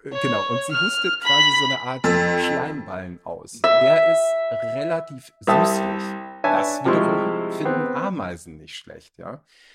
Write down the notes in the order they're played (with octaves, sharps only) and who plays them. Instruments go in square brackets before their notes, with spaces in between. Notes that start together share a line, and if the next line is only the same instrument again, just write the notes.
[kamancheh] C#5
F6
B5
[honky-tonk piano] F2 [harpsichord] A4
[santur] E5
[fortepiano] C2 G4 C5 E5 A5 D#6
D4 B4 C#5 E5 G#5 A5
C3 F3 G3 G#3 E4 C#6
B3 C4